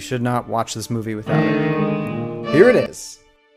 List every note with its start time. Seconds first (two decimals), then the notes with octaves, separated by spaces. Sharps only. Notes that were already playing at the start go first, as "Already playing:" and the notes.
1.24 D3 D#3 A3
1.74 G#3
2.03 A#2
2.44 A3 D5